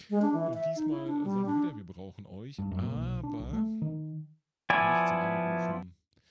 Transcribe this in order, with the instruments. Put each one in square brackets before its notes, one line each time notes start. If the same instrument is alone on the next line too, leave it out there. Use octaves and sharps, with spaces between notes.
[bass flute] G#3
D4
E3
E5
D#4
E4
D4
G3
D4
[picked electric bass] G2
F#2
A#2
B1
D4
B1
A3
D#3
[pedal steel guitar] F3 B3 E4 D5 G#5